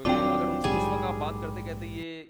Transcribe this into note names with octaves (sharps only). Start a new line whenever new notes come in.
D#1 F#3 C4 D4 F4 G5 D6
A#1 G#2 G3 G#4